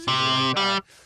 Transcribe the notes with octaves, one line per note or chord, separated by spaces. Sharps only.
C3
G3